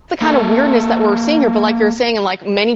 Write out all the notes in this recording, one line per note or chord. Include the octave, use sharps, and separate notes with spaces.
A#3 A4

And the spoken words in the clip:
The kind of weirdness that we're seeing here, but like you're saying, and like many